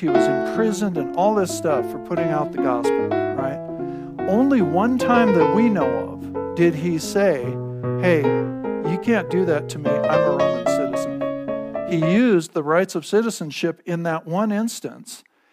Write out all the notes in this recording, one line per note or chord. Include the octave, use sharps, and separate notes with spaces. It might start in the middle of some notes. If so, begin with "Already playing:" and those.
F4
A3 E4 F#4
F3
C#4 F4
E4
G#2
E4
F#4
A3 F4
F3 E4
C#4 F4
G#4 A#4
G#2
E4 F#4
E3 E4
E4
C#3 F4
F#2 E4 F#4
F#2 F4
E3 C5
B4
A#4
C#3 A4 B4
F#2 A#4 C5
F#2
A4 B4
C4
G#3
B2
B2
C4 G#4 A#4
G#3 G#4 A#4
G4 A4
B2 A#4
B4
G#4 A#4
B2
A3 C5 D5
D#5
C5 D5
F3
C#5 D#5
C#3 D5 E5
C#5 D#5
C#3
C#5 D#5
A3 C#5 D#5
D5 E5
F3
C#5 D#5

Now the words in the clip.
He was imprisoned and all this stuff for putting out the gospel right? Only one time that we know of did he say hey you can't do that to me. I'm a roman citizen. He used the rights of citizenship in that one instance